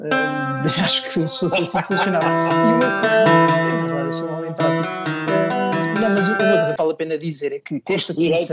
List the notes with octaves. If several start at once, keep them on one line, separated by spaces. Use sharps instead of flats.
C4
G3
E3
E3
G3
A3
E3
E3
E3
F#3
D#3
E3
B3
E3
G3
G3
A3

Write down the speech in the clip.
Um, acho que se fosse assim funcionava. E uma coisa, é verdade, eu sou um homem prático. Um, não, mas uma coisa que vale a pena dizer é que esta de